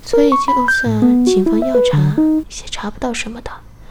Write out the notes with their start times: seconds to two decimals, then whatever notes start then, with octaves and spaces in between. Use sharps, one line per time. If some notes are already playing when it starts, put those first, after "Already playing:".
0.13 A#4
0.32 C#6
0.48 B5
0.68 G6
0.86 A2
1.02 B3
1.27 F#4
1.46 E4
1.62 E5
1.75 B4
1.93 D3
2.18 D#4